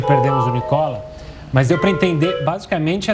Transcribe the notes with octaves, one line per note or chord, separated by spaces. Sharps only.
A4 B4 C5 G#5 B5
A5 B5 D6 E6
D#5
A4 D5 C6 F6 B6
B4 C#5 E6 G#6 D7 F#7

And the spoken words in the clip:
perdemos o Nicola. Mas deu para entender basicamente